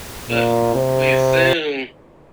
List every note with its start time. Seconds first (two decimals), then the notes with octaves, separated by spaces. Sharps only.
0.30 A#2
0.75 C3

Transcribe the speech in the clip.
but we assume